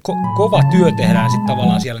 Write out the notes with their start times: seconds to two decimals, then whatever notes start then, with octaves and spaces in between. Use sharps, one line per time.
0.08 F#3 G#5
0.23 A2 B5
0.40 F#3
0.54 C#3 A5
0.69 F3 G#3 A5
0.84 A2
1.00 F3 G#3 A5
1.16 B2 B5
1.31 G#3 A5
1.46 A2 G#5
1.61 F3 G#3 F#5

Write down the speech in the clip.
ko, kova työ tehdään sitten tavallaan siellä